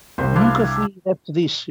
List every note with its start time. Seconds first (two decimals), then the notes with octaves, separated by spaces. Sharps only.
0.18 C2 C5
0.36 D4 E4 F5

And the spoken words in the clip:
nunca fui adepto disso.